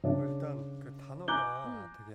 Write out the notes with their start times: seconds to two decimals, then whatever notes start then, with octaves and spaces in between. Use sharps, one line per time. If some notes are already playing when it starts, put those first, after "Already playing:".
0.04 C#3 D4
1.28 G#5 A#5 D6 F#6 G6 G7